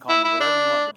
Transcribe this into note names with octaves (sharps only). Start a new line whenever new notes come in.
E4
E4
D4